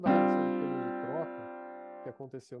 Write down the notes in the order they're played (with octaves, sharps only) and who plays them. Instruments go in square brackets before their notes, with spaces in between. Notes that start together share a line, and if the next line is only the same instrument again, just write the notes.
[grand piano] G3 C4 D4 F4